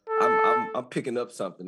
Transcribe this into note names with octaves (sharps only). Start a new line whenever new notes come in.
A4